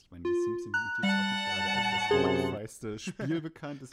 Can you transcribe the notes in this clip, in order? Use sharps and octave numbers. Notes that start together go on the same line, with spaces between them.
F4
A#5 F#6
G3 F#5 A5
F#2 C3 G#4 C6